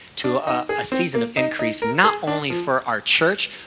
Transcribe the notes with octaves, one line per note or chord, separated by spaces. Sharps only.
D4
D#4
G#4
C4
A#3
D#4
D#4
A#4
G#4
D4
F3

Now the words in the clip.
to a, a season of increase, not only for our church,